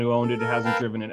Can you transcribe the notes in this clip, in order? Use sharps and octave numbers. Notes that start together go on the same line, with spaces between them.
A4
A4 A#4
A#4 B4 F5 G5 A5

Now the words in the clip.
who owned it and hasn't driven it.